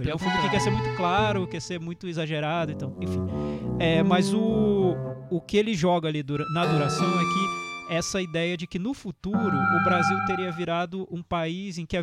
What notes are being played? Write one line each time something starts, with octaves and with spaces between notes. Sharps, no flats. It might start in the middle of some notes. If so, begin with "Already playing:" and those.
F#5 G#5 B5
B2 A4
A#2
G1
F#2
D2
B1
G3
C#2
C3
E6
F#2 D3 D#3 D#7
F2 F3 C#4 D6
G#2 F#3 G3 G5 E6 F6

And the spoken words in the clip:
Ele é um filme que quer contrário. ser muito claro, quer ser muito exagerado, então, enfim. É, mas o, o que ele joga ali dura- na duração é que essa ideia de que no futuro o Brasil teria virado um país em que a